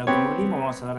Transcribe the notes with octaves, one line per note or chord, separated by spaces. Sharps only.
B3 C4 G4 C#5